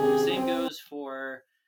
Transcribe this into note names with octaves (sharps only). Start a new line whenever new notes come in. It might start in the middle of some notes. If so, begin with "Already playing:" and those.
Already playing: C3 D#3 G#3 C#4 G4 G#4
C4